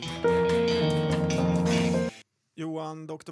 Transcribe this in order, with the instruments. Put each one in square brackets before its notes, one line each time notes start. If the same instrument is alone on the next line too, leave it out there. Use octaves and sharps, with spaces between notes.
[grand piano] F2 A#4
A#3
D#3
F2
F2
A#3
C5